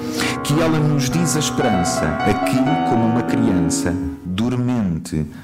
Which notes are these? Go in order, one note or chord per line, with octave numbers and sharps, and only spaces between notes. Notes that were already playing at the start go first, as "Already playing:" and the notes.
Already playing: B2 D#3
C#2
B2
B2
C#2
B2
F#5
C#2 E5
E5
C#2
F#5
C#3
E5
E2 F#5
E2
C#3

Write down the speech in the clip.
que ela nos diz a esperança, aqui como uma criança, dormente,